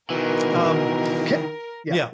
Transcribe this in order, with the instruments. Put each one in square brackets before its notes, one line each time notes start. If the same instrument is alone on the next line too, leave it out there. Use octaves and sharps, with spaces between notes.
[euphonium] B2 [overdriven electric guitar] D#3 E3 [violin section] A#4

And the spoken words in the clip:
Hmm. Um, Can, Yeah, Yeah.